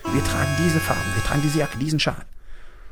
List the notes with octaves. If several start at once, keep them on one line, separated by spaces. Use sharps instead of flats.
F#2 C4 E4 C#5 G#5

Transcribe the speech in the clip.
Wir tragen diese Farben, wir tragen diese Jacke, diesen Schal.